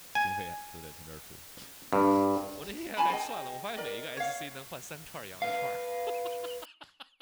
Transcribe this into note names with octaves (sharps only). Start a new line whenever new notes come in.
G#5
G2
F4 G#5 A5 B5
G#4 D#5 G5
A#4 D5 D#5
C#5 F5
B4 F5